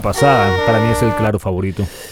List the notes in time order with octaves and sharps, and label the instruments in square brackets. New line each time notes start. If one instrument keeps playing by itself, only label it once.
[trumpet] F#4 [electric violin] A#4
[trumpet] D4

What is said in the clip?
pasada. Para mí es el claro favorito.